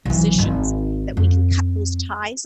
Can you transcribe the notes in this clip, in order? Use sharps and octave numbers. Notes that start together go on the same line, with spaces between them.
B1 E3
G#1 D#4
F2